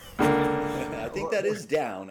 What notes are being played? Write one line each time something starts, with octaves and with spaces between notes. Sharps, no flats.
C#2 D3 A#3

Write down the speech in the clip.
I think that is down.